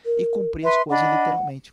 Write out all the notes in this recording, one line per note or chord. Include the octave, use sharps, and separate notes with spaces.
A#4
B4 E5 C6
D4 D#5 F#5 B5